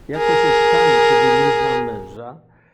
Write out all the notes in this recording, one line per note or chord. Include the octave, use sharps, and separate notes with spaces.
G#4 A#4